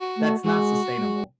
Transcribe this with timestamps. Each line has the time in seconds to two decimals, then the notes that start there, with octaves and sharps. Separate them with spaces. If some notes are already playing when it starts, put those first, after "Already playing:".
Already playing: F#4
0.17 A3
0.43 G#3 F#4
0.97 G#3